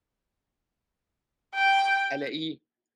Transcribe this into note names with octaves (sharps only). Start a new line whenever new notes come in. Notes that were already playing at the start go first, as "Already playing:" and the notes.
G5